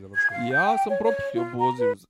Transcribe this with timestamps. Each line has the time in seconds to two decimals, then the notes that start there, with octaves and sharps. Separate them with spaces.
0.14 G#6
0.31 F5
0.53 G6
0.66 G5
0.89 C#5
1.02 C#5
1.34 F4
1.59 A#5
1.78 B4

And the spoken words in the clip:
da vršljaju. Ja sam propustio poziv.